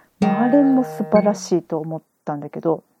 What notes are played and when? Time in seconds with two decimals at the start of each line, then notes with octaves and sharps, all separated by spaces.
0.22 D#3 G#3
1.14 F#3 G5 C#7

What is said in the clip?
まあ、あれも素晴らしいと思ったんだけど。